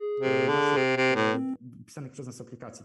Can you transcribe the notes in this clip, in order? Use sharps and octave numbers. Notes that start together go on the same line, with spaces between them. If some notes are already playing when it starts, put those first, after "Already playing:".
Already playing: G#4
C3
D3
C3
C3
A2
C4